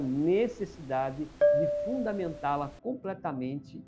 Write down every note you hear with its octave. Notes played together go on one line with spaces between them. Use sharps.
D5